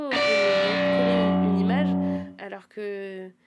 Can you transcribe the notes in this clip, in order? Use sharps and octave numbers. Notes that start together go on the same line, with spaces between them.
F#2 D5